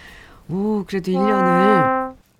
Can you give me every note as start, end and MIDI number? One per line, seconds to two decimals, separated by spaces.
1.15 2.10 60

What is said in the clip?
오, 그래도 1년을